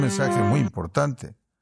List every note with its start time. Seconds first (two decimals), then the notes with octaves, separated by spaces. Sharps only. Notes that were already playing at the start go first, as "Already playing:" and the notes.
Already playing: G3
0.24 F4